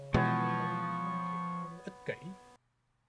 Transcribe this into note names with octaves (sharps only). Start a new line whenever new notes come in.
B2 E3 F3 G#3 B3 C#5 C#6